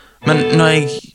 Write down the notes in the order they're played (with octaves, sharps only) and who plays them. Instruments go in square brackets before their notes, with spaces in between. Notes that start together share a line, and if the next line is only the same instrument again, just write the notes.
[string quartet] B2 B3 A4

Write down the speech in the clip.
Men når jeg